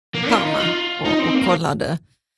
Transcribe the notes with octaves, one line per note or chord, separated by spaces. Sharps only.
A#3
F4
D#4
F4
D#4
C4
A#3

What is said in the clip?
Parma och, och kollade